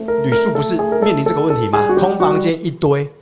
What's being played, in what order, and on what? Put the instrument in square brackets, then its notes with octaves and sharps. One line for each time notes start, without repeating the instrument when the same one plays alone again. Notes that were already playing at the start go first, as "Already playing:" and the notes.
Already playing: [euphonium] A3
[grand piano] A#4
A#4
A4
G#4
A#4
A4
A4
A4
[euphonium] G3 [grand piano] G#4
[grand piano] F#4
G4
F#4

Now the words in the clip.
旅宿不是面临这个问题吗？空房间一堆。